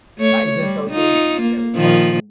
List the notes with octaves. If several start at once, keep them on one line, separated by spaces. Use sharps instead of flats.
A3 C#5
G3
D#4 F4
A#3
A#2 D#3 F3